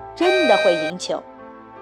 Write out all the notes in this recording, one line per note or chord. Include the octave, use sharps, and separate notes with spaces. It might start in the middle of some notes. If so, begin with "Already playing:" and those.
D#5 G5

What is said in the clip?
真的会赢球。